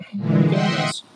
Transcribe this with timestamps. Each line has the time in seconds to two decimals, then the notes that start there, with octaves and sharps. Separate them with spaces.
0.16 A#2 D3 E3 G#3
0.48 D#5 E5 F#5 G5 C6